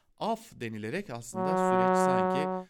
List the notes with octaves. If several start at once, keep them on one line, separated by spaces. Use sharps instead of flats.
F#3